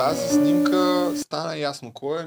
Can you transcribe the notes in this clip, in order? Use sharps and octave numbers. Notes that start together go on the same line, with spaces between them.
C#4
D4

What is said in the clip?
На тази на... снимка стана ясно кой е.